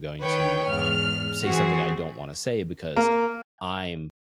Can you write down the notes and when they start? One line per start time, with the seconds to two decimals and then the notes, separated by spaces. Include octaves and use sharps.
0.21 D#3 B4 C#5 G5
0.69 E2 G#2 F6
1.45 E3 C4 F#4 G#4
2.96 A#3